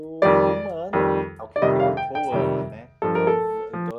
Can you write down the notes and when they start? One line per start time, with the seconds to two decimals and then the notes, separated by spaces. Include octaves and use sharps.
0.22 F2 D#3 G3 D5
0.93 F2 D#3 G3
1.56 D5
1.62 F2 C3 D#3 G3 D#5
1.80 F5
1.97 G5
2.15 G5
2.32 F2 C3 D#3 G3
3.02 G2 F3 A4
3.15 A#4
3.27 A4
3.73 F3